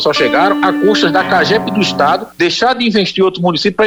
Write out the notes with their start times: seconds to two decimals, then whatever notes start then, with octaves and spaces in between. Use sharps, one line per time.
0.16 D4 D5
1.20 F#2 C3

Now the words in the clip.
só chegaram a custas da CAGEP do Estado deixar de investir em outros municípios para